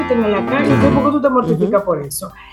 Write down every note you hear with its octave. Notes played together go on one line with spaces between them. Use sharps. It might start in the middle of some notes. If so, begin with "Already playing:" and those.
Already playing: F2
A#2
C3
A2
F2
A2
A2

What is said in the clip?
estén en la calle. Entonces, ¿por qué tú te mortificas por eso?